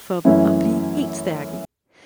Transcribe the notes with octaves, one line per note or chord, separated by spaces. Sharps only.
F#2 E3 A3 C#4 E4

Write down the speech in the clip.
for dem at blive helt stærke.